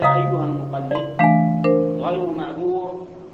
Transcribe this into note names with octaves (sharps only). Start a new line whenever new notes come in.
C#3 D#5 F5 A#5 D#6
D5 C6
E3 A3 D4 F5 G#5
D4 A#4 C5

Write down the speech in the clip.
أيها المقلد غير معذور